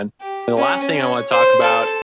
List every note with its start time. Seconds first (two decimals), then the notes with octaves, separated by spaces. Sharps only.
0.21 G4
0.57 C#4
0.97 C#5
1.31 C5
1.62 A4